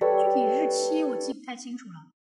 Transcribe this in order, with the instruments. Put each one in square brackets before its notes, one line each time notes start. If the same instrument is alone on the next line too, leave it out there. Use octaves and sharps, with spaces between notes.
[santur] G3 A4 B4 C#5